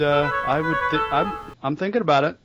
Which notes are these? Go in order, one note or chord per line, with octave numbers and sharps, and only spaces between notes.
A4
B4
C#5
B4
C#5
B4
A4
A4
G#4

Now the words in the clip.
Uh, I would. Th- I'm. I'm thinking about it.